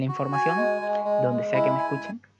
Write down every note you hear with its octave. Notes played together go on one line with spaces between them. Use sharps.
F#4
G#5
G#3
G#3
G#3
G#3
E4
G#5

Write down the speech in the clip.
la información, donde sea que me escuchen.